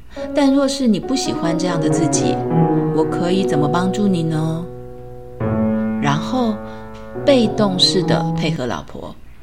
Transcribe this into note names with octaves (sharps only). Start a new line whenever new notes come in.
C#4
F#4
D#4
C#4
D#3
C#3
B2
B2
E3
D#3
D#3
B2
B2
B2
A2
B2
C#3
D#3
E3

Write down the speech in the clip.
但若是你不喜欢这样的自己，我可以怎么帮助你呢？然后被动式的配合老婆，